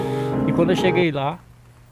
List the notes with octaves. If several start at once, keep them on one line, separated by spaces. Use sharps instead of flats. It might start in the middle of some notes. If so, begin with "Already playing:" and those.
Already playing: C3 D#3 G3 G#4 G#5
D2 D3 G#3 C4
C3 D#3 G#4 G#5